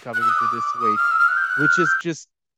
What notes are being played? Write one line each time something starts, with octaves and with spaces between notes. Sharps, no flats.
F#6
E6
D#6
D6
D#6
F6
E6
F6
F#6
G6
F#6
F6
E6
G6